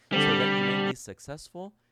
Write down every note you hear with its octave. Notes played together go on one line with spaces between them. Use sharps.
D3 G3 C4 A4 C5